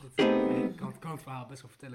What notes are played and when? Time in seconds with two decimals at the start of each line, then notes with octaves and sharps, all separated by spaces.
0.19 A3 B3 C4 D#4 G4 G#4